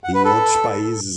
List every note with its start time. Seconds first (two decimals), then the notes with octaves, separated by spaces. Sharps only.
0.04 F#5
0.14 B4
0.25 A4